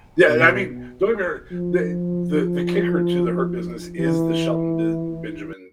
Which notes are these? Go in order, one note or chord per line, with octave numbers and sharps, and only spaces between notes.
B2
F3
E3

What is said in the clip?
yeah, I mean, don't get the, the the kicker to the Hurt Business is the Shelton Ben- Benjamin